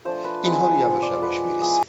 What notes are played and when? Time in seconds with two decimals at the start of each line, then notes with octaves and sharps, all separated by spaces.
0.05 F3 A3 D4 C5
0.24 B4
0.44 G#3 C4 F4 B4
0.82 B3 F4 C5
1.02 D5
1.21 F3 G#3 B3 B4
1.61 F3 B3 E4 G#4